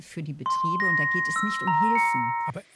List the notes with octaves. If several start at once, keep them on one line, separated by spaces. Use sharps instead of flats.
C6
A#6
E6
A#5
C#7